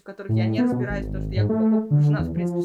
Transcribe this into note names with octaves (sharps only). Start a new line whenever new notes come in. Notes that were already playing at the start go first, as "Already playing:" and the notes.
A2
B3
B2
G#1
G#2
A3
D3
E2
F3